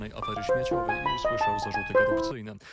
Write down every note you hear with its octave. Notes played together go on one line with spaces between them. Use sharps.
D6
F5
C5
F4
G#5
B5
D#5
A5
G#5
G#5
C5
E4